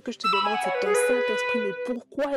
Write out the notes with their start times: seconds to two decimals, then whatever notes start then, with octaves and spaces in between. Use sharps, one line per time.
0.24 E6
0.33 B5
0.44 G#5
0.54 F#5
0.65 C#5
0.75 B4
0.85 G#4
0.94 B4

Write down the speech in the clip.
que je te demande, c'est ton Saint-Esprit. Mais pourquoi